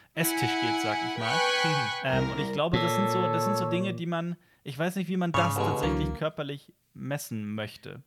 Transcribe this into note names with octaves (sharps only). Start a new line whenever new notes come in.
E4 F#5 G#5
B4 G5 G#5 C#6 F#6
C2 A#4
A#2 A4 C#5
G#2 C#3 C#5 D5 F5
A1 B2 G#3
C#2 D3 E3 F#3 A#3